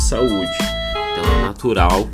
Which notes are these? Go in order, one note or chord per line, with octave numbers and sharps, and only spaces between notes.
E5
G#4
A#2 F#4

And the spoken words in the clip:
saúde. Então é natural